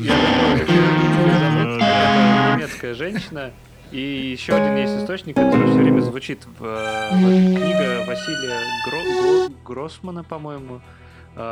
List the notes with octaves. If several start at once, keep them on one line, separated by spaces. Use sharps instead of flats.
D#2 B3 C4 D4
D#3 F3
C3 G#3 F5
G#3 C#5
C2 C#4
G#1 B2 C4
G5
F#3
D#5
F#6
A5
F#4